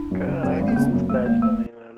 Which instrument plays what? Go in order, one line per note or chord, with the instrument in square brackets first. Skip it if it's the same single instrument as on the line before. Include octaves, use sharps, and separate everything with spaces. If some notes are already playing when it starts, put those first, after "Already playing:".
Already playing: [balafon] D4 E4
[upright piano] F#2
C#3
[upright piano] F#2 [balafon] C4
[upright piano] G#1
[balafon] A#3
[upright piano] C#3 [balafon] B3
[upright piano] F#2
[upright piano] G#1 [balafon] A3
[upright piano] G#1 [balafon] A#3
[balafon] A3